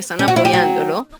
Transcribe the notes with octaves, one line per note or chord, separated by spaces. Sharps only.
C#4
F#4
E4
G4
F#3